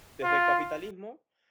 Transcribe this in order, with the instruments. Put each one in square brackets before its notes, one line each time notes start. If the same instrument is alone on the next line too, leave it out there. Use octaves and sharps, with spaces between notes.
[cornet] F4